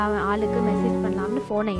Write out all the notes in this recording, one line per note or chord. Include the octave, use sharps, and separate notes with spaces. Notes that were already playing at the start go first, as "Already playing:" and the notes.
Already playing: G#4
A#2 F#3 C#4 G#4
F#4
G#4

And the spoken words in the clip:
அவன் ஆளுக்கு மெசேஜ் பண்ணலாம்னு ஃபோனை